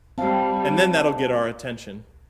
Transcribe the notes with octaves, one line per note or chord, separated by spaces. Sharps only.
G3 C4 F5 A5